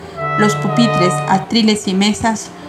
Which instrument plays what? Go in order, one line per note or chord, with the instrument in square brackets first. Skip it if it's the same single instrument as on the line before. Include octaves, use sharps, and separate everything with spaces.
[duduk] D3 [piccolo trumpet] E5
[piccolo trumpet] D#5